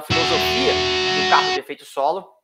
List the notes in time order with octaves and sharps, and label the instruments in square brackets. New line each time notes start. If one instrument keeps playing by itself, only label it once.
[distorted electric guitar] F#4 E5